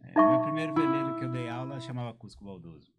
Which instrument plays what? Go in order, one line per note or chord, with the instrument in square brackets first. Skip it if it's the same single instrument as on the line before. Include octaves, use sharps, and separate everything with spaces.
[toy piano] D#4 E5 C#6
[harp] E4